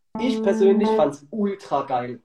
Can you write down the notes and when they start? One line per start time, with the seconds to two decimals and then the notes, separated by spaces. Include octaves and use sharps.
0.15 A3
0.83 A3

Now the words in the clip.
Ich persönlich fand es ultra geil.